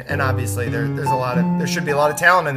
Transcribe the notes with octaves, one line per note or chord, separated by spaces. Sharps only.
G2
C#3
A5
F3
G#5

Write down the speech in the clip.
And obviously, there there's a lot of there should be a lot of talent in